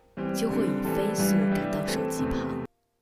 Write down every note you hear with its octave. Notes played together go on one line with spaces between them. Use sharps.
E3 G3 C4
D3 G3 C4
E3 G3 D4 A4
G2 E3 G3
G3 D4 G4 E5
E3 A3 C4 A4
E2 C3 A3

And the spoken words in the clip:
就会以飞速赶到手机旁，